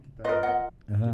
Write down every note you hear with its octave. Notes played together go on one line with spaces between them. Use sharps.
F4 A#4 B4 D#5
D#5 F#5